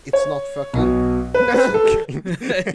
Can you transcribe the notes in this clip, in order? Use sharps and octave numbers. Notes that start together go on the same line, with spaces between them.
C#5
B1 B2
B4
B4
A4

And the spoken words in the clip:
it's not fucking. It's